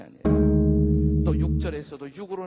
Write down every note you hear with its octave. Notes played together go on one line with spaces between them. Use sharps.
D2 D#3 G#3